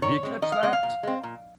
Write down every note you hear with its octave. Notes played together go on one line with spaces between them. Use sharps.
D#3 C#5
G#3 C4
D#3 D#5
F5
G#3 C4 D#5
F5
A#2
G#3 C4
A#2